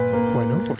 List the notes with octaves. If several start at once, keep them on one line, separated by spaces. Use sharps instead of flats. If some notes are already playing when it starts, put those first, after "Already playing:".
Already playing: A#2 B4
A#3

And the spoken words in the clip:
Bueno, pues.